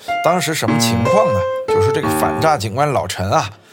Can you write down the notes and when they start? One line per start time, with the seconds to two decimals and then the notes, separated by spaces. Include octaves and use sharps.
0.08 F5
0.68 A#2
1.05 C5
1.68 A4
2.03 D#2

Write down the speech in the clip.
当时什么情况呢？就是这个反诈警官老陈啊，